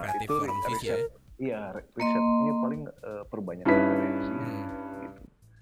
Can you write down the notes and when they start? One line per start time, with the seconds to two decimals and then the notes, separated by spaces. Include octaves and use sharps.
0.08 G#5
0.29 D6
0.48 B5
0.85 A#4
2.00 A#3 D#5 C6
3.65 G2 C#4 D#4 E4 B4 B6